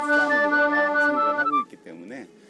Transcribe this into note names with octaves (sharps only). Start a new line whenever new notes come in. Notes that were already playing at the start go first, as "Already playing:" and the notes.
Already playing: D4
F#6
A6
F#6
A6
F#6
E6
F#6
E6
D6